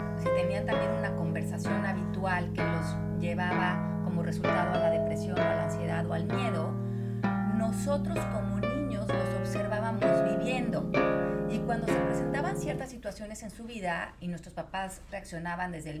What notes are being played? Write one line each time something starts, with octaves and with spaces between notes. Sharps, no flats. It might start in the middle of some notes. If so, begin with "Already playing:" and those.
Already playing: G#2 E3 G#3
C5
G#2 E3 G#3 C#5
G#2 E3 G#3
G#2 E3 G#3
G#2 E3 G#3
G#2 E3 G#3 D5
E5
G#2 E3 G#3 E5
A#2 G3
A#2 G3
A#2 G3 D#5
D5
A#2 G3 C#5
D#5
D#2 C#3 F3 G#3 E5
D#2 C#3 F3 G#3 D5
D#2 C#3 F3 G#3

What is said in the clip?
si tenían también una conversación habitual que los llevaba como resultado a la depresión o a la ansiedad o al miedo, nosotros como niños los observábamos viviendo. Y cuando se presentaban ciertas situaciones en su vida y nuestros papás reaccionaban desde el